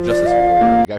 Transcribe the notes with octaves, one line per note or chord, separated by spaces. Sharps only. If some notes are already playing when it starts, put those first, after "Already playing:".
Already playing: F3
D5
F5
A#3